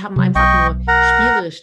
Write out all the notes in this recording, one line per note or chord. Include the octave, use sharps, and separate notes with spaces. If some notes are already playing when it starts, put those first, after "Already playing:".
C3 F#3
B1 D#5 G5 C#6
A#4 F#5 A#5